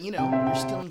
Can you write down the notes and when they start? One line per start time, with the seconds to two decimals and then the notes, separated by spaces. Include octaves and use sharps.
0.18 C3 G5
0.32 C4 E5
0.47 C3 G5